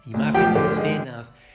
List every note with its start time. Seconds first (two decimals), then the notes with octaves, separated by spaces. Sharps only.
0.14 D2
0.34 F3 G4 G5
0.55 D3
0.76 G#3